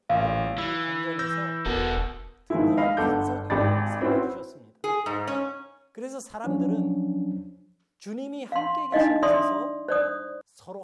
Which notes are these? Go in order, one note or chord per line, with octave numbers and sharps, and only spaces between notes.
A1 A#2 F5
E3 E6
E6 G6 A#6
E1 B3 F#4 A4 A#4
D#3 F3 G#3 D#4 E4
D#5 F5 B5
G1 G2 A4 F#5 D6 G6
G#1 G4 D5 B5 A6
C4 C#4 E4 F#4 B4 C5
G#4
G#2
C#4
F3 F#3 C#4 D4
F5 C6
D4 D#4 D#5 F5
D5 E5 C6 D#6
C5 D5 D#6